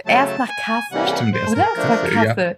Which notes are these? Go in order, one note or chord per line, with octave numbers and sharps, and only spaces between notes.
C#3 F#3 A3 A5
A5
G#5
C3 E3 G3 A#3 C#4 F#5
C5
A#4
F3 A3 D4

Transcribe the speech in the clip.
erst nach Kassel. Stimmt, erst Oder? nach Es war Kassel. Kassel.